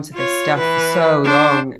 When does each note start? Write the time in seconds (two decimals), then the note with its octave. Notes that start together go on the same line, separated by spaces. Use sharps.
0.14 F4 C#5
0.57 E3 B4
1.24 D4 C5